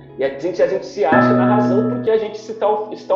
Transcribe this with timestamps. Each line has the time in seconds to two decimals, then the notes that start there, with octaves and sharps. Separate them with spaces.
1.12 B2 D#5 E6 G#6 A6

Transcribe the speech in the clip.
e a gente, a gente se acha na razão porque a gente se tá, está